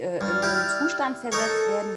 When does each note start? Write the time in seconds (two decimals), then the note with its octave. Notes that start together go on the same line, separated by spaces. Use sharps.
0.21 G2 D5 F6
0.42 E4 G4
1.32 D#4 A4 A#4 C#5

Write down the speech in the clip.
äh, in so einen Zustand versetzt werden,